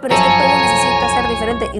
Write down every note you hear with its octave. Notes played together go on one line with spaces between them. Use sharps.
F#2 F3 A4 C#5 G#5 A#5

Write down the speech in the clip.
pero es que tú necesitas ser diferente y